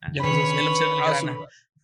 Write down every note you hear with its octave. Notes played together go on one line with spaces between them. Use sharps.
D#3 D4 B4 C#5 B5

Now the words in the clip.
Ya no es azul. Ya le pusieron el grana.